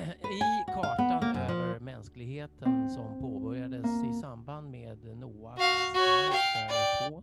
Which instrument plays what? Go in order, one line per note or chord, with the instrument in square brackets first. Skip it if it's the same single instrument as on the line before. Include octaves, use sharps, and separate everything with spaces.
[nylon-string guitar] B4
G#5
F#4
F5
B3
A#3
F#2
F3
[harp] C4
A#3
[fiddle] F#4 F5
F#4 C#5
F5 G5
D5 G5